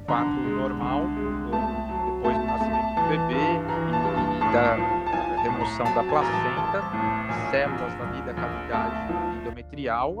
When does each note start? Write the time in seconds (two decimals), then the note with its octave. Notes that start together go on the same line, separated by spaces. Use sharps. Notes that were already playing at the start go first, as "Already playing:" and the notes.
0.08 D3 A#5
0.44 G#3
0.81 D3
1.17 G#3
1.52 A3 A5
1.89 F#3
2.24 A3 A5
2.48 A5
2.61 A3
2.73 A5
2.97 E3 A5
3.33 G2
3.69 E3 A#5
3.93 A5
4.05 G2
4.17 A5
4.41 A2 A5
4.77 F3
5.06 A5
5.13 F3 G#5
5.37 A5
5.49 A2
5.60 A#5
5.85 F#3 A5
6.09 G#5
6.21 A1 A#5
6.33 A5
6.57 A1 A5
6.93 A2
7.29 A#1 G#5
7.65 A#1
8.01 A#1
8.37 A#1
8.73 A3 A5
9.09 F3